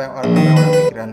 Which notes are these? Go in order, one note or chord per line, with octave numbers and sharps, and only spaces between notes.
A#1
D#3
B4
B4